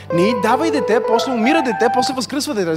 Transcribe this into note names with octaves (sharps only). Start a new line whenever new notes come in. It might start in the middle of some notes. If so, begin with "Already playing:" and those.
C5
B4
A4
A4
B4
A4
B4
F5
E5
F5
G5
A5
G5
G5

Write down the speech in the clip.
Не й давай дете, после умира дете, после възкръсва дете.